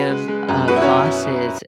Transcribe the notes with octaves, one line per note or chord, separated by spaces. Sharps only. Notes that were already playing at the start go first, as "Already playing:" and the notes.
Already playing: C#3 F#4 B4
G#3
G#3
F#2
B2 F#4 B4
E4
C#4 F#4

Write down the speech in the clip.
of, of bosses